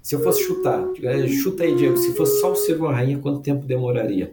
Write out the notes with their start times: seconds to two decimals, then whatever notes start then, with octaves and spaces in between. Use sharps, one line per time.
0.18 A#4
0.29 G#4
0.40 F#4
1.12 F4
1.27 C#4
1.56 F4
2.15 G#4
2.69 B4